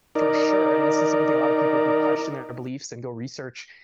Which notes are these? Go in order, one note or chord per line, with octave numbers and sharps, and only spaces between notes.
D#4 A#4 D5